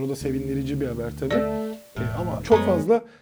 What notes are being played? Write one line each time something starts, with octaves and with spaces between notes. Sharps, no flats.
D2 D4
A3 A4 D5
E1 A2
F#2 F#3 G#3 B3 C#5 A#5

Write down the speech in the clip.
O da sevindirici bir haber tabii. E, ama çok fazla